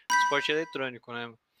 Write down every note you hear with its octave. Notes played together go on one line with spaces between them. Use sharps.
B5 G6 B6